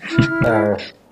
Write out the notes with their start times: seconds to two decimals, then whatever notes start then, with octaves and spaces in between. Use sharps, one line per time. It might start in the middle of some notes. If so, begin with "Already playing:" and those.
0.10 E4 F6
0.27 E4
0.46 E4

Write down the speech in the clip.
äh,